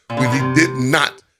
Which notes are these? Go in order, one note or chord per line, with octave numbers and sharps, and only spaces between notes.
A#2
D3
B2
D#3
C3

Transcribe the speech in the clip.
when he did not